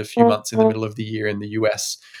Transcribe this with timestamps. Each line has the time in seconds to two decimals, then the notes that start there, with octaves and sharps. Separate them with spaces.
0.17 A#3
0.56 A3